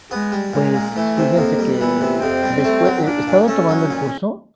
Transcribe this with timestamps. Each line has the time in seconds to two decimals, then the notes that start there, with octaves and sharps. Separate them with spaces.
0.11 G#3 B3
0.32 G3
0.54 A#2 G#3
0.74 A#2
0.96 E3 A3
1.17 C3
1.37 F2 A#3
1.59 G3
1.80 E3 B3
2.01 C3
2.22 F2 C4
2.43 G3
2.64 A3
2.85 F#3
3.06 A#2 D4
3.27 A#2
3.48 A3 C#4
3.69 F#3
3.90 A#2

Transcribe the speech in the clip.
Pues fíjense que después, he estado tomando el curso